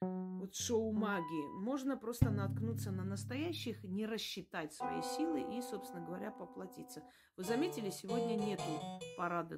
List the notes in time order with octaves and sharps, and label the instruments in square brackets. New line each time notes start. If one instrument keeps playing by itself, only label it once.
[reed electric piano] F#3
F#2
G3
B5
[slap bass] G#2 C#3 C4
[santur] B3 C4 B4 F#5
[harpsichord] D3 D#4
F3 A#3
D3 B3
D3 G#3 B3 E4 F4 C6
F#3
B4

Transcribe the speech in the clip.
вот шоу магии, можно просто наткнуться на настоящих, не рассчитать свои силы и, собственно говоря, поплатиться. Вы заметили, сегодня нету парада